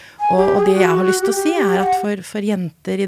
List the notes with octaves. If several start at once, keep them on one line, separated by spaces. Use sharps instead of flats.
G#5
G4
G#4
F#4
G4
G4
G4
F#5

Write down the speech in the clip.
Og, og det jeg har lyst til å si, er at for, for jenter i